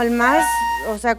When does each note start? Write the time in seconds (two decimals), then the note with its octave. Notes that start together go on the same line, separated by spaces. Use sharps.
0.20 F5
0.26 A#5
0.32 F#5
0.38 A#5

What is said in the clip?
el más, o sea,